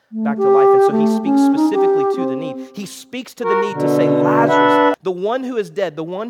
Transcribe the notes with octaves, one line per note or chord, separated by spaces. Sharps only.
A3
G4
A3
C#4
D#4
G4
C4
F#4 A#4
B2 D3
D4 B4 E5 F#5